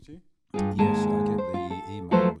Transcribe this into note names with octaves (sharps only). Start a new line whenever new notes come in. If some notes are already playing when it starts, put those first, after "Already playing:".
G2 F4 G#4
D#2 G#2 G#3 G#4 G#5 A5
C5
F4
A4
F3 F#3 A3 A4 B4 C5